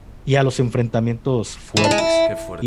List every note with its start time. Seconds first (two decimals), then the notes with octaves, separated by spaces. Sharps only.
1.77 E3
1.84 D4
1.91 G#3
1.98 E4